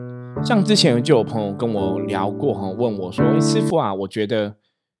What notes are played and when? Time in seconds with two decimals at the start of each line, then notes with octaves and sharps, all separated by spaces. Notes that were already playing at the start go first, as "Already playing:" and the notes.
Already playing: B2
0.36 D3 A3 D4
1.77 A2 G3 D4
3.18 D3 A3 E4